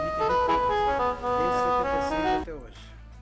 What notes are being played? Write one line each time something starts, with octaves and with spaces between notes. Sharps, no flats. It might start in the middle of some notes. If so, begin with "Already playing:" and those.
Already playing: D#5
A4
B4
E4 G#4 B4
G#4
C#4
B3
B3
C#4
D#4
F#4